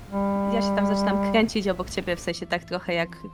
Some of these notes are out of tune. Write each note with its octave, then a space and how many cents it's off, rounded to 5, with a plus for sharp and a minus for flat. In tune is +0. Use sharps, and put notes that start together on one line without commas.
G3 +20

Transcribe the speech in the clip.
ja się tam zaczynam kręcić obok ciebie, w sensie tak trochę jak